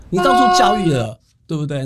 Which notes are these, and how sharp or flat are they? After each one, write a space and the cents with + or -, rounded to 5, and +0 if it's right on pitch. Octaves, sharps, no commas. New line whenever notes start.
F#4 -35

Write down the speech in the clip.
你到处教育了，对不对？